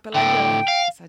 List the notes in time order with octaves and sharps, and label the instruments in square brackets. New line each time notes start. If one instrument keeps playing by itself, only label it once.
[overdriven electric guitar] A2 D3 [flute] G5
[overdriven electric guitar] F5